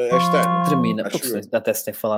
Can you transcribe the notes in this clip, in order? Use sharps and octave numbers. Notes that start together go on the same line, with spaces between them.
F3 F4 C#6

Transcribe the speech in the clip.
este ano. Termina, porque se, até se tem falado.